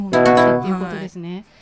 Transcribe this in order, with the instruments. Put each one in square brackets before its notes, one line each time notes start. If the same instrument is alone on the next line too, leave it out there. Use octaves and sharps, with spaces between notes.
[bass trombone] B2 [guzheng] E4
[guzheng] F#4
E4